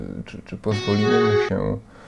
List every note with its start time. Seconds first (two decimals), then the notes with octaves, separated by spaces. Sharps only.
0.72 F#4
1.00 G#4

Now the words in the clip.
czy, czy pozwolimy mu się